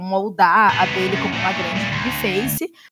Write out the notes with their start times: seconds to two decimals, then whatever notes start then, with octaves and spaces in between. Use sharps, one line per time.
0.69 C3 B3
1.12 F#2
1.33 A#2 A3
1.75 A#2 G3
1.92 D2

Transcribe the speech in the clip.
moldar a Bailey como uma grande babyface,